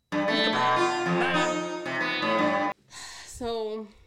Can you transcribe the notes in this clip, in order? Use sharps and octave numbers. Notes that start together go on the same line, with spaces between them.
G2
A3
B2
F4
F2
D#4
C3
B3
A2
G2